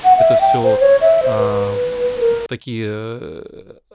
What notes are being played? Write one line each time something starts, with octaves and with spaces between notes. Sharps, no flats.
F#5
E5
G5
C5
C#5
E5
C5
B4
A#4